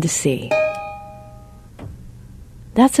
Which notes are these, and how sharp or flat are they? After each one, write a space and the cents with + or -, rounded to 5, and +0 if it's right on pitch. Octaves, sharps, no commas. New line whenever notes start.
D#5 +0 G#5 -35